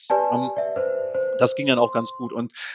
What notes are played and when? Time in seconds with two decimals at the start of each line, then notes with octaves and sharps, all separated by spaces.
0.10 G4 B4 D5 G#5 A5
0.57 D5 E5
0.76 B4 C5
1.15 C5
1.77 C6